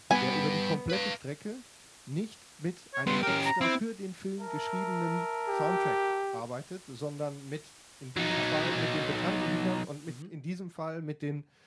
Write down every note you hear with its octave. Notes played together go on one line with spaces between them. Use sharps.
G3 B3 B4 G#5
B4 F5
C#5
G3 B3 C6
C#4 G4 A#4
A#5
C4 E4
A#4 E5 A5
G4
F#3 D#4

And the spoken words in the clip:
der über die komplette Strecke nicht mit einem extra für den Film geschriebenen Soundtrack arbeitet, sondern mit in diesem Bekannten Fall Liedern, mit den oder? bekannten Liedern und mit in diesem Fall mit den